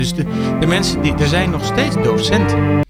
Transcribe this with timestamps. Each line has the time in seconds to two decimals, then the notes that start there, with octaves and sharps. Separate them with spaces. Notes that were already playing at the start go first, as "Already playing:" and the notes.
Already playing: F3
0.25 F2 C3 G3 A3
0.60 F4
0.94 E2 D3 G3
1.61 A2 E3 G3 G4
1.95 A4
2.29 G2 D3 G3 A#4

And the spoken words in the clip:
Dus de, de mensen die, er zijn nog steeds docenten